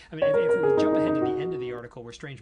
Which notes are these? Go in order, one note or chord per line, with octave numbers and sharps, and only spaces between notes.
C#5
A#4
A#4
G#4
D#4
D#4
D#4
F#4